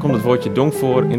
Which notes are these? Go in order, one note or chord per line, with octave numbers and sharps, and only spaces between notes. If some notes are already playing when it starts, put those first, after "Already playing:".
Already playing: C#3 F3 G#3
C5
B4
A4
G#4
G4
G#4
C3 D#3 G#3 G4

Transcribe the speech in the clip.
komt het woordje dong voor in